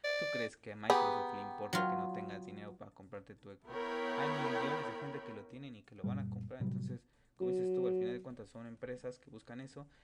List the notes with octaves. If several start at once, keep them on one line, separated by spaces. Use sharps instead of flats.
D5
B3 G4 G#4 F#5 G5 A#5
F#3 F4
B3 E4 A#4 C#5 G5 B5
F#1 A#2 G3
A2 C3 F#3 G3
F#3